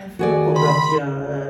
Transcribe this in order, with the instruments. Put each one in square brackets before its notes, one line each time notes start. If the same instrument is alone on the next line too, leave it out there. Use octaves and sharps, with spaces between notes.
[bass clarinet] D#3 [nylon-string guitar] F#4 G#4 D5
[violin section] B5 [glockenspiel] C6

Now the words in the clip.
gevlogen. Omdat ja,